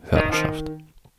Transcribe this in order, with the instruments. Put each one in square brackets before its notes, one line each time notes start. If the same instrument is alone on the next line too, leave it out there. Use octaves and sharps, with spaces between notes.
[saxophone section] D#3 [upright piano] D#4
[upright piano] D#3 [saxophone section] F3